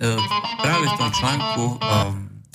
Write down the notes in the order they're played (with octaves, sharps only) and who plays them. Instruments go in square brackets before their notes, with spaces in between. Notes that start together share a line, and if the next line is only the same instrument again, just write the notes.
[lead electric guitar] G3
G#3
A#3
A3
G#3
G#3
D3
G3
A#3
A3
A3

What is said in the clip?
uh, práve v tom článku uh,